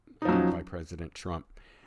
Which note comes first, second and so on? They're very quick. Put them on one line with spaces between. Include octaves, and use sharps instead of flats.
D#4 F3 F#3 C#4